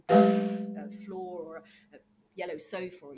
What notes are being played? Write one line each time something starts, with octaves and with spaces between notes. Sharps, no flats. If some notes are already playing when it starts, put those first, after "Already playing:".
F#3 G#3 A3 G4 B4 F5